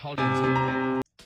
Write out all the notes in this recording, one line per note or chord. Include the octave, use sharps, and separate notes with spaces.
C3 G#5
C3
A#5
C3